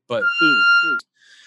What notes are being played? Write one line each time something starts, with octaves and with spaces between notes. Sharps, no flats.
F6